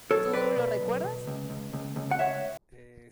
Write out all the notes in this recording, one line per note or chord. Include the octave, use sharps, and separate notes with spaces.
B1 A4 C#5
B1 B4 D5
B2
B1
B2
C#2
C#2
C#2
C#2
F#5
C#2 C#5 E5